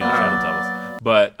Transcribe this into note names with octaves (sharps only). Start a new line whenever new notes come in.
F#3 A#3 B3 D5